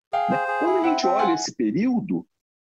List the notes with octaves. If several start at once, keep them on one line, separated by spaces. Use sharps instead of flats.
G#4 F5 G5
C5
G#4
E4
C4 E5 F#5
C4
F4 F#5 G#5